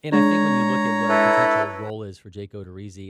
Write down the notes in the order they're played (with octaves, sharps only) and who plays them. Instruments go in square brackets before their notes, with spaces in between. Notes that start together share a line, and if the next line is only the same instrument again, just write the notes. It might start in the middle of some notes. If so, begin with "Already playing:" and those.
[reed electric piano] G#3 D4 [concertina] C#5 A#5
[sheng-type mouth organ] E4 A4 B4